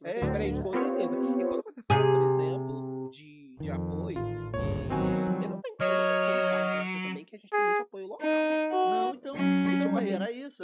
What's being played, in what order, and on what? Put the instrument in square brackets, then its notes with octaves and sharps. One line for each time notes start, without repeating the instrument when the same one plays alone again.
[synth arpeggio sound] D2 A2 D3 F#3
B3 C4 F4 G4 B4 C#5
[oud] C3 G#4
[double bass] F2 [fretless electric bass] D#3
[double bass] A1 [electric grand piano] F4
[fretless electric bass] G#1 A#2 [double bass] D2 G2 [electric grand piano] C#5
[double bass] D#3 B3 [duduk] F#3 [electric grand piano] C4 F#4 G#5
[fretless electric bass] F3 [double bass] G3
[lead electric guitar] F#3 [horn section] C#5 [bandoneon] D#5 F6
[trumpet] G#4
[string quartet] D#4
F#4
[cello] F#3 C#4
G3